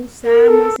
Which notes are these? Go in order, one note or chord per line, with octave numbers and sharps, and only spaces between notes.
A#4
A4